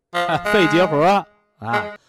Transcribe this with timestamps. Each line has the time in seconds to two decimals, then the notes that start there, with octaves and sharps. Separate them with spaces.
0.15 F3
0.46 G#3
1.73 G#3